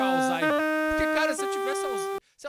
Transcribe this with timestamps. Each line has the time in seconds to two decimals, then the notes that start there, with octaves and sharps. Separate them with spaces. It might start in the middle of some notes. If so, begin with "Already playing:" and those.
Already playing: C4
0.42 D#4
0.51 D4
0.59 D#4
1.39 G4